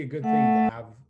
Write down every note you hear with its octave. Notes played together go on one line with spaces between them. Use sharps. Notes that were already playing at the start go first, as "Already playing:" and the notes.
A3 F#5